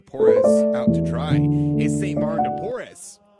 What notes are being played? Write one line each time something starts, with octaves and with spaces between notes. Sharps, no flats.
A4
B4
C5
A3 D5
E2
D3
A3
A3 D5
F#5